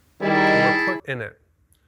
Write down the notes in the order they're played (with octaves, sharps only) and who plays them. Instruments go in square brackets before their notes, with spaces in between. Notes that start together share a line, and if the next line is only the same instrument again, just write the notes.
[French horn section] D#3 G3 [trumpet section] E4 G#4 A5